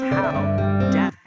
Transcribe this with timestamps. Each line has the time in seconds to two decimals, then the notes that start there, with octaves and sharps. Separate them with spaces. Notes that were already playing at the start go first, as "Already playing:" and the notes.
Already playing: C4
0.11 D3 D5
0.24 E5
0.34 G2 D5
0.58 G3
0.80 C4